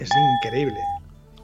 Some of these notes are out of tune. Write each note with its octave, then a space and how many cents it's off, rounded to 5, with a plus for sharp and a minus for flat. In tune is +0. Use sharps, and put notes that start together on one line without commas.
G5 +45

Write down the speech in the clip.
Es increíble.